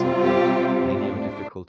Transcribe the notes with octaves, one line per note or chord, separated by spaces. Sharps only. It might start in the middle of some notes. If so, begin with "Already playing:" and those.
Already playing: C3 G3 C4 F4
G4
A2 A3 D4